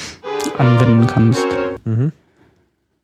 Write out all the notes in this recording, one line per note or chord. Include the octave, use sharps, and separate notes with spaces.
D3 G4 G#4 B4
F4 A#4 B4 D5
B3 G4
C4 C#4 F#4 A#4 C5 C#5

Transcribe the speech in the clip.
anwenden kannst. Mhm.